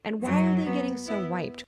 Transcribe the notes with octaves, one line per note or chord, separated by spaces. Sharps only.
F#2 F#3
F#3 B3
B3 E4